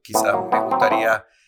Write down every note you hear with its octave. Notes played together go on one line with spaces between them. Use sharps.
A2 B3
F#3 A#3
A2 B3
F#3 C4
B3
A2 C4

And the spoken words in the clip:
Quizás me gustaría